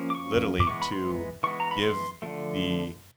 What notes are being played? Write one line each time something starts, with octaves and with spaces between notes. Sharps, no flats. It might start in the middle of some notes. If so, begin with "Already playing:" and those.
Already playing: F3 A#3 C#4
D6
C#6
D6
E3 G#3 B3 C#6
B5
C6
E3 G#3 B3 C#6
A#5
B5
C6
D3 F3 A3